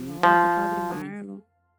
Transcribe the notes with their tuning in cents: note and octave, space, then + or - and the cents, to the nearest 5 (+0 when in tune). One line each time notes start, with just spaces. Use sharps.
F3 -15